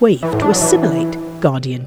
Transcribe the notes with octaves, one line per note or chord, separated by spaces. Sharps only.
E3
A2
D4
F#3
E3